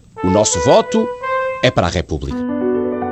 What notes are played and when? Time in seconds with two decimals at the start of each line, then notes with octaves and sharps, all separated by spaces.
0.17 A4
0.52 B4
0.87 B4
1.22 C5